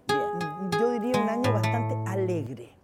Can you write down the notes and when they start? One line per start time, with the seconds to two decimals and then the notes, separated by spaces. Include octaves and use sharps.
0.09 G#4
0.41 G#4
0.72 G#4
1.14 G#3
1.44 A2
1.63 A3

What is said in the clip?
Bien. Yo diría un año bastante alegre.